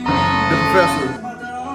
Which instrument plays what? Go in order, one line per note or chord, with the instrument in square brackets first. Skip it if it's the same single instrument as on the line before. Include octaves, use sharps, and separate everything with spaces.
[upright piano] F#1 A#5 [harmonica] A4 D#5